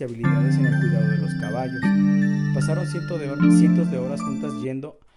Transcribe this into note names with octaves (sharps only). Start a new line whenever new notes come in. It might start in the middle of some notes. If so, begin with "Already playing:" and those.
D3 F3 C4 A6
A6
G6
A6
G6
D3 G3 D4 A#6
A6
F6
F3 A3 D4
D6